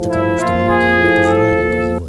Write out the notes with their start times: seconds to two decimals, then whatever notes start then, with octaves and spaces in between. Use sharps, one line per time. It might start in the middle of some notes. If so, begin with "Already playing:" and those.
Already playing: A2 F3
0.10 E4
0.39 A#2 F3 F4
0.69 G#4
0.98 A2 F3
1.28 A4
1.57 A#2 F3